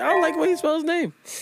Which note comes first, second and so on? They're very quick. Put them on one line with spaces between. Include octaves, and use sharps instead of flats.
D#5 F5 F#4 A5